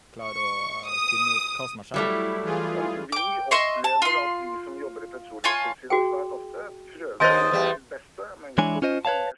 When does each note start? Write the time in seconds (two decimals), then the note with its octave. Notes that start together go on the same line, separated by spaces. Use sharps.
0.24 C#6
0.89 D#6
1.94 F#3 G3 A3 E4
2.43 E3 F4 G#4
3.12 G5 D6
3.51 D#5 E5 C6 C#6
3.84 A5
4.02 F4 C6
5.44 F4 C#5 G#5 A5
5.90 F#4 G#4 G5
7.20 D#2 D#4 C5 D#5 G#5 C6 G6 A6
7.51 E2 G3
8.58 E3 G#3 D4 E4 C#5 G#5
8.82 C#4 F4 C5 D#5
9.05 B4 C#5 F5 A5